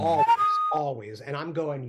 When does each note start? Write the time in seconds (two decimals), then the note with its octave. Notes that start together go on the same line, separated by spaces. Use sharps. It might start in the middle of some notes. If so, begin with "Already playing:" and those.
0.17 A5
0.27 A#5
0.38 D#6